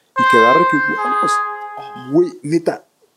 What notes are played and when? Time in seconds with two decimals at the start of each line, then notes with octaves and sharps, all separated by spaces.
0.17 C5
0.99 G#4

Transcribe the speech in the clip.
Y que agarre que huevos, güey, neta.